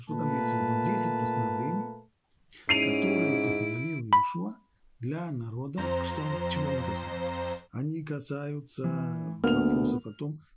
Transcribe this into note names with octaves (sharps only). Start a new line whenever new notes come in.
A#2 A3 A#3 B4 A5
G#2 C#4 E4 C7 D7 D#7 F7
B5
F2 C5 A#5
E3
D2 A#3 B3 F6 F7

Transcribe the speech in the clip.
Что там имеется в виду? Десять постановлений, которые постановил Иешуа для народа, что, чего они касаются. Они касаются вопросов о том,